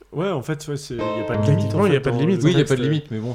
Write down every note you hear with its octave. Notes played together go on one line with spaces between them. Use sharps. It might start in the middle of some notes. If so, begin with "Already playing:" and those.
D#4 A4 C5
G#2